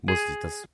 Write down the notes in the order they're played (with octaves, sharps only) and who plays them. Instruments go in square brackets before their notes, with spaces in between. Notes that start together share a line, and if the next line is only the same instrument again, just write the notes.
[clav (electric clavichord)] G#4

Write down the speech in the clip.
musste ich, das